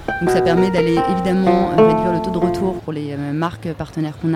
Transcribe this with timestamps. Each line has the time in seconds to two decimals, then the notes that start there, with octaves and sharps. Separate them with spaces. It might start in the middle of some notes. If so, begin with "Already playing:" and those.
0.08 G5
0.27 B2
0.57 A#4
0.78 A#4
0.97 C4
1.46 F3
1.78 A3
2.42 F3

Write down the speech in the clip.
Donc ça permet d'aller évidemment réduire le taux de retour pour les marques partenaires qu'on